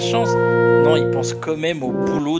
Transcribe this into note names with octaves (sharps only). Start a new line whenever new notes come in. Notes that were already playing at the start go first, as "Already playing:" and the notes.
Already playing: A#2 F3 A#3
A#4
C#2 C3 E3 G3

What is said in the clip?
chance. Non, il pense quand même au boulot